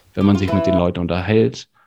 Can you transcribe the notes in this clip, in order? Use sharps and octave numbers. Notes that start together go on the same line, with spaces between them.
G4
F4
E3 E4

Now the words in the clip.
wenn man sich mit den Leuten unterhält,